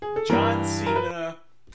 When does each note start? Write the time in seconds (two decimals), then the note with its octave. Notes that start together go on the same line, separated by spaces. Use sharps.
0.02 G#4
0.16 A4
0.30 G2 E3 A#4
0.86 A#4
0.96 B4